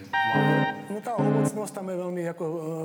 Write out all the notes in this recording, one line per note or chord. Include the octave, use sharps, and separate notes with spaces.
G5 A#5
D3 G#3 C4
D3 G#3 C4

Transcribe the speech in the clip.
wow? E, no tá ovocnosť tam je veľmi ako e,